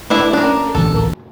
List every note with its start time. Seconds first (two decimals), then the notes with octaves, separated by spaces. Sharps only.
0.10 E3 A3 D4 E4
0.33 C#4 D4 A#4
0.75 D1 A#1 E3 A4